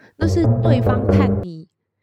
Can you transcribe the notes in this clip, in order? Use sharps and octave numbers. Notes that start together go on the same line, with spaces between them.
G2
A#2
A#2
G#2
G2